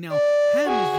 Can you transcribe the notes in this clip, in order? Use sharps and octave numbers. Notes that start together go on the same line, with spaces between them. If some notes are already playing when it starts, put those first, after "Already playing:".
D5
F#4 G#4